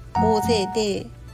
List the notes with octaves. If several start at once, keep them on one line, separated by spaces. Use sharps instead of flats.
F#2 F3 A3 F#5 A#5
F#2 F3 A3